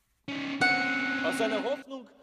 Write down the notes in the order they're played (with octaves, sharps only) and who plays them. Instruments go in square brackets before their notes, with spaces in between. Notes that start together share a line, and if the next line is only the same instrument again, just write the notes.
[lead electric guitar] C#4 D#4
[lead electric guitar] C4 C#4 [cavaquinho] F#5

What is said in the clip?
Aus seiner Hoffnung